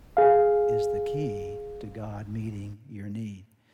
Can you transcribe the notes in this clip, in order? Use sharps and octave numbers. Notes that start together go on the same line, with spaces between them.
G#4 F5